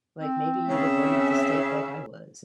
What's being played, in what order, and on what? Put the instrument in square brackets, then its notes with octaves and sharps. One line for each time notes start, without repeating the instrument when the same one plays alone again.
[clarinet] C4
[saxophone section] C#3 [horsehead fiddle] C#4 E5